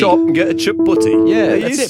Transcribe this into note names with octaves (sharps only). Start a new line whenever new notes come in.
E4
E4
A4
E4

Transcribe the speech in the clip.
shop and get a chip butty. Yeah, They that's used it.